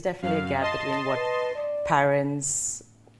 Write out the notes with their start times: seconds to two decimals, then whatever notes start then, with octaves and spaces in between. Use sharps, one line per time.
0.22 F#2 F5
0.61 D#5 A5 C6
1.17 B4
1.55 D5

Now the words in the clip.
definitely a gap between what parents